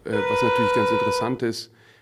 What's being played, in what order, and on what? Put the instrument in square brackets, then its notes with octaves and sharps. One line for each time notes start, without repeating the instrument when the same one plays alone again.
[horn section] A#4 B4